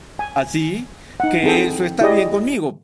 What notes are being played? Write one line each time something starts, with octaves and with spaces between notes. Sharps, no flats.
G#5
D#4 F#5
C4 E4 G#4 A4 G5
E4 G4 G#4 D5 D#5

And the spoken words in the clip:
Así que eso está bien conmigo.